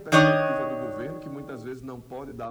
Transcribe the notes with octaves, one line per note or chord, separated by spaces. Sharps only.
D#3 D4 C#5 D#5